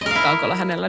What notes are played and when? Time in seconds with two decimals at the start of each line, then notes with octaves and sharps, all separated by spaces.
0.01 D#5
0.06 A#4
0.11 F5
0.15 E4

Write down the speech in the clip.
kaukolla hänellä